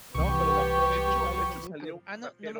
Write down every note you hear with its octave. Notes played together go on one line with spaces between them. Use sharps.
C2 C3 E3 B3 G4 C#6